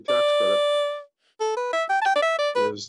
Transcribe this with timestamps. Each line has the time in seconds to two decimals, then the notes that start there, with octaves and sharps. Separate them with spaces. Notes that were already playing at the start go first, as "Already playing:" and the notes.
0.09 D5
1.40 A4
1.57 B4
1.73 E5
1.90 G5
2.01 A5
2.06 G5
2.16 D5
2.22 E5
2.39 D5
2.56 B4